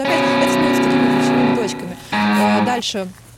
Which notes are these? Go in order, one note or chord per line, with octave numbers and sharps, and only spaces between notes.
B2 C#4
G#2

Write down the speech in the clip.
опять, это становится такими ключевыми точками. А, дальше